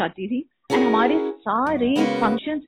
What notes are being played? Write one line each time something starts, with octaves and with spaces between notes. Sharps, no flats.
C#4 E4 F#4 G#4 A#4
F#2
C#3 G#3 A#3 B3 C#4 F#4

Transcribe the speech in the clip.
आती थी। एंड हमारे सारे फ़ंक्शन